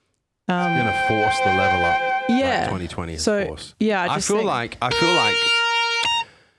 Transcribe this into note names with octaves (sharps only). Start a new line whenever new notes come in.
C5 G5
A#4
A#5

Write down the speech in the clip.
Um, going to force the level up. yeah, like 2020 has so forced. yeah, I, I, feel think- like I feel like